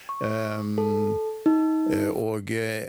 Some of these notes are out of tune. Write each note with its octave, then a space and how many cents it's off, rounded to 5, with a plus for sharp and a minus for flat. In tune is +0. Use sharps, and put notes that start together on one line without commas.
C#6 -5
A4 -10
D#4 +25